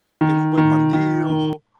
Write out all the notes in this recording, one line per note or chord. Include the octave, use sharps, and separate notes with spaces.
D#3
D#3
D#3
D#3